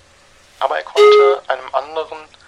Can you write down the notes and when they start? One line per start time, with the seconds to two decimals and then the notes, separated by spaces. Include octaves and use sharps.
0.97 G#4